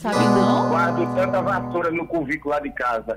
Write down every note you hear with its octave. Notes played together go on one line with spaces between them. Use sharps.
B2 G#3 D4 B4